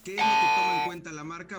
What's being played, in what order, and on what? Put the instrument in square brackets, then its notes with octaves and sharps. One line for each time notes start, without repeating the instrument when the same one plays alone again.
[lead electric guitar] F#5 A5